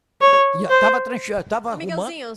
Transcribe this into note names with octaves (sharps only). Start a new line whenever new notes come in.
C#5
C5